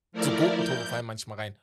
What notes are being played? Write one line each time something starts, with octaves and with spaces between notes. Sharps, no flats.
F3 A3 E4 A#4 D5
G6